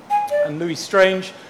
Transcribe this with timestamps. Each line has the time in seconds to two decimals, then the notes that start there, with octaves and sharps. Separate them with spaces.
0.10 G#5
0.31 D5